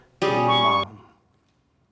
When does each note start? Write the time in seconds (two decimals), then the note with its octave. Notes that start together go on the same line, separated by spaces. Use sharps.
0.22 G3 C#4 G#4
0.48 C#6